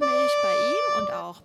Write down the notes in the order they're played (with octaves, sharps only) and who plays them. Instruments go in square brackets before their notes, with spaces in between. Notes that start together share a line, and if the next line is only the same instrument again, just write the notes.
[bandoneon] D5